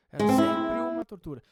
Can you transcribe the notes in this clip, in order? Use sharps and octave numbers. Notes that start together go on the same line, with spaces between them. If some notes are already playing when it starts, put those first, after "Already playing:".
G#3
C4
E4